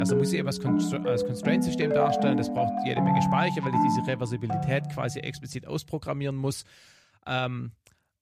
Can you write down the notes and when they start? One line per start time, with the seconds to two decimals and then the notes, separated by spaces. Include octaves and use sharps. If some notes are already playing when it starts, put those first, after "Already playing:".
Already playing: F#3 C#4
0.09 G#4
0.66 F3 G#3 D4
1.05 B4
1.43 F3 G#3 B3
1.82 A4
1.91 D5
2.01 F5
2.10 F#5
2.19 G#3 B3 D4
2.58 F5
2.77 F#5
2.96 D3 F#3 C#4 G#5
3.06 A5
3.16 G#5
3.25 A5
3.63 B5
3.73 F3 A3 D4 A5
4.49 D3 F3 F#5